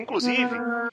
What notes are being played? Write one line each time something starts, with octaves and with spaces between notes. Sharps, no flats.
B3
B3
A#3
A#3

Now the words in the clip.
Inclusive,